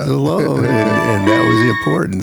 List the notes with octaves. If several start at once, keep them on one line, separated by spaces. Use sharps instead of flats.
E4 D5 A5
E4 C#6 A#6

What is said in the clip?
was alone, and, and that was important.